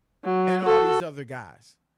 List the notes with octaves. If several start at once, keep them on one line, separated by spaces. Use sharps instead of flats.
F#3
F#4 A4